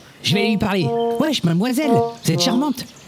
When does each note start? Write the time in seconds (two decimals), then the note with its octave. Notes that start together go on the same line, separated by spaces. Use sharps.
0.31 A#3
0.82 A#3
1.84 A#3
2.35 F3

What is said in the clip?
Je vais aller lui parler. Wesh, mademoiselle, vous êtes charmante.